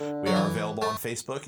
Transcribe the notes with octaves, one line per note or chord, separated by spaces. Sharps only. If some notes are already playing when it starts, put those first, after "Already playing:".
Already playing: D3
F#3
E3
A3